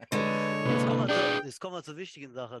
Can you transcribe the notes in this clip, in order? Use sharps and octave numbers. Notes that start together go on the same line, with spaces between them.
D3 G#3 B4 C#5
C3 A#3 B4
D4 G#4 B4 D5 G5